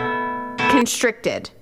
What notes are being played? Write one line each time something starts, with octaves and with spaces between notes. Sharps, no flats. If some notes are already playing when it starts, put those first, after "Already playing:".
Already playing: B2 A3 E4
B2 A3 E4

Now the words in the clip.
constricted.